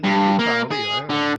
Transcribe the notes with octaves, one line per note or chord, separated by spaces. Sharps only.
G2
A#3
G#4
D3